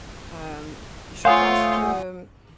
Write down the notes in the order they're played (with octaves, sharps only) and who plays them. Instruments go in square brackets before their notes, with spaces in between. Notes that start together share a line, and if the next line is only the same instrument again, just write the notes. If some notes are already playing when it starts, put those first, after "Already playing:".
[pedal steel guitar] A3 C5 [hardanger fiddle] F4 C#5 [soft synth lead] F5 [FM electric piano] F#5 G#5 D#6